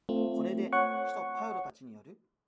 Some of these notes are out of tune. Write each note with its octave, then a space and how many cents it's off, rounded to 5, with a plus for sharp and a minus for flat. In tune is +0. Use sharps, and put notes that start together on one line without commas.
A3 +20 C4 +0 F4 +0
C#5 +0 F#5 +0 C#6 +0